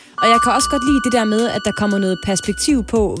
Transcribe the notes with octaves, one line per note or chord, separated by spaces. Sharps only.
D6 F#6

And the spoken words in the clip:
og jeg kan også godt lide det der med, at der kommer noget perspektiv på,